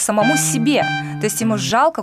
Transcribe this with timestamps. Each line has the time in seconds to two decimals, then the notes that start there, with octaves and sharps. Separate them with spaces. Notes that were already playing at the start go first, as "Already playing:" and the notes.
0.21 D#3 G5
0.82 D3 G5
1.42 C3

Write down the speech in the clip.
самому себе. То есть ему жалко